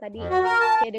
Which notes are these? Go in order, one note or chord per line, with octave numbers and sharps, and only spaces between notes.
F2
F#4
A#4
A5